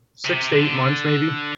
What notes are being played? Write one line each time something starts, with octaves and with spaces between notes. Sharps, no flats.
C3
D3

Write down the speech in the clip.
six to eight months maybe